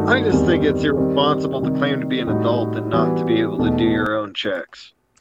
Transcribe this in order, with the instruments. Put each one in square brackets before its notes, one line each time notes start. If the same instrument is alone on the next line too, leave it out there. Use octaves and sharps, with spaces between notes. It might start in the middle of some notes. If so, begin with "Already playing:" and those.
Already playing: [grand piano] G2 D#3 A3 D#4 F#4
E2 D#3 G3 C4
D#3 G3 C4
C3 D#3 G3
A2 G3 D#4 F#4
E3 G3 B3 F#4
E2 B2 A3 D#4